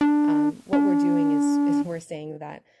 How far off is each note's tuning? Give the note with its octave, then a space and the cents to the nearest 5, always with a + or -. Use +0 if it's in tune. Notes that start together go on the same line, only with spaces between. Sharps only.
D4 +10
D4 -35